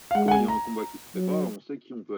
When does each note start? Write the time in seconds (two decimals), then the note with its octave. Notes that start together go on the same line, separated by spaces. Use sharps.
0.11 F5
0.15 G#3 F#5
0.28 F#5
0.31 G#5
0.48 A#5
1.15 F#3